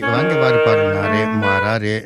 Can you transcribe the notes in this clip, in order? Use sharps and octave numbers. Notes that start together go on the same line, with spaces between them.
C#4
D#3
A3
B4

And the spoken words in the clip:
vange vari parunhare muharare